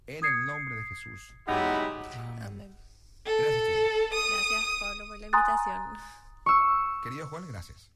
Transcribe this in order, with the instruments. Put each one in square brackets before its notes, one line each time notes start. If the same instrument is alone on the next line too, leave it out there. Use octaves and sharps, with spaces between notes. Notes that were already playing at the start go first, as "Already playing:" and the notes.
[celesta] D#6 G#6 C7 C#7
[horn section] F#3 G#3 B3 D#4 E4 G4
[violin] A4
D#6
[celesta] G#5 A#5 C6 D#6 F#6 A6
[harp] C#6 E6